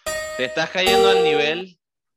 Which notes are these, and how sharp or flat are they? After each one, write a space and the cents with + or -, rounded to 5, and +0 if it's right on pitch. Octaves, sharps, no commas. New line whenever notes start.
D#4 +0 D#5 +0
A#3 -5 G4 +0 G5 -25